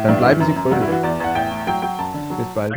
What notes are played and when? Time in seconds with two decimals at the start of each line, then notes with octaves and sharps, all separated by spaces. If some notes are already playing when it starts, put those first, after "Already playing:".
Already playing: A2
0.08 G2 D4
0.24 E3
0.40 F#2
0.56 F#2
0.71 G2 F#4
0.82 E4
0.88 E3 F#4
1.03 E2 D5
1.20 E2 F#5
1.35 A2 G5
1.51 A2
1.67 F#3 G5
1.82 F#3 G5
1.98 F#2 A5
2.14 D3
2.30 F#3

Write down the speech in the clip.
Dann bleiben Sie fröhlich. Bis bald.